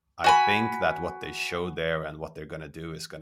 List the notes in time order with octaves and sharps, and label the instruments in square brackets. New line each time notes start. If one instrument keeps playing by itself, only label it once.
[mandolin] F#4 G#5 B5